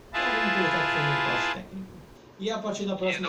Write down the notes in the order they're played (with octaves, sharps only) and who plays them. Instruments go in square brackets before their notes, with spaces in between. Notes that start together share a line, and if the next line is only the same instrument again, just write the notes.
[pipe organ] E4 F4 G#4 B4 A5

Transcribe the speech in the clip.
Então vamos colocar que foi no empate técnico. E a partir da próxima.